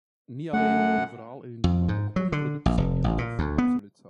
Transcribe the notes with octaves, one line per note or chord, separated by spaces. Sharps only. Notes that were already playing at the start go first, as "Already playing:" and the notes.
F#2 A3 F#5
F2
G#2
F#3
D3
A#1
F1
A1
A#2
D2
B3